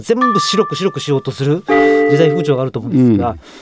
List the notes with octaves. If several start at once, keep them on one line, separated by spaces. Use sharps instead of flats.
D6 A6
D4 G4 A4 F5 D#6 B6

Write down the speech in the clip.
全部白く白くしようとする時代風潮があると思うんですが、うん